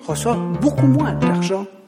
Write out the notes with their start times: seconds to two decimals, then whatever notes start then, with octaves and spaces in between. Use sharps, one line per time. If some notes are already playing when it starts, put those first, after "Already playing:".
0.10 D2
0.33 F3
0.54 D2
0.78 C3
0.99 D2
1.22 F3 B3